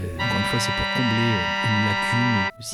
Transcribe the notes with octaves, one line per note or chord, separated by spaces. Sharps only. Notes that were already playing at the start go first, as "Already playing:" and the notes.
G3 A#5 B5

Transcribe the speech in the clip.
encore une fois, c'est pour combler euh, une lacune